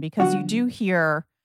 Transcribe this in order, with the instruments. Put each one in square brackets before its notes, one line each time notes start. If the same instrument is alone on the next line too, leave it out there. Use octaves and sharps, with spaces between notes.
[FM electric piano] D3 F#3 B3 D4 F4 [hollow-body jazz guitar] F#4